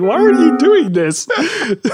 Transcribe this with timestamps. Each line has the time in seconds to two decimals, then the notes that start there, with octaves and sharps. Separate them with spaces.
0.03 A4
0.15 B3
0.27 C4
0.39 G#4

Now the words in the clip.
Why are you doing this?